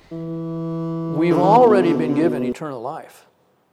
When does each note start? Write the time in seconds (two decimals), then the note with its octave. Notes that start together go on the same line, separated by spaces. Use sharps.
0.12 E3
1.30 D3
1.43 E3
1.56 B2
1.69 B2
1.82 D3
1.96 B2
2.09 D3
2.22 B2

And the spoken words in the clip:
We've already been given eternal life,